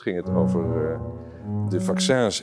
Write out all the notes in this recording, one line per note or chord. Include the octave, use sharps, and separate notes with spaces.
F#2 B2
E2 A#2
E2
G#2
F#3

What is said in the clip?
ging het over eh, de vaccins